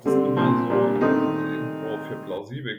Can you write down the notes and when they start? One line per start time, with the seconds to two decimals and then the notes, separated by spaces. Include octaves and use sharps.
0.06 D3 G3 C4
0.37 A#2 F3 C4
0.70 A#2 G3 D4
1.01 D#3 A3 C4 D#4